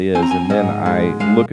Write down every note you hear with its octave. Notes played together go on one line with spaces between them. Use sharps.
C4 G#5
A#5
G#5
G#2 D#5
G#3
G#3 F5